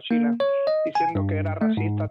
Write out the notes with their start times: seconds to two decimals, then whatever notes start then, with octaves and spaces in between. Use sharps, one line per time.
0.11 A#3
0.40 C#5
0.67 D#5
0.95 G#5
1.15 G2
1.61 A3
1.77 G#2